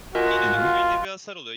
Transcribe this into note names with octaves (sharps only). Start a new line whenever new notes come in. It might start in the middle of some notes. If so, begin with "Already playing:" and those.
F4 F#4 A#4 D#5 G#5
F4